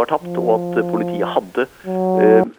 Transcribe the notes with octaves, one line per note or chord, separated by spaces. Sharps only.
F3
F#3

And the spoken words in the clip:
var tapt, og at politiet hadde eh,